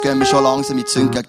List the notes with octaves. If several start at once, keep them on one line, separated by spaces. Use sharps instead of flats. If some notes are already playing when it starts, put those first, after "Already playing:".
Already playing: G#4
G4
G#4
A#2 G3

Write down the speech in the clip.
gehen wir schon langsam mit Sünde gegen